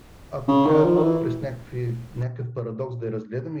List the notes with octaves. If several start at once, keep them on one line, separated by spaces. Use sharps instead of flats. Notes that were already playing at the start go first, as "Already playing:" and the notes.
C#3
D#3
F3
D#3
E3